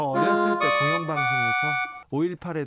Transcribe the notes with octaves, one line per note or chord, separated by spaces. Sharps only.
G#3 F4
D5 C#6 D#6
F#5 D6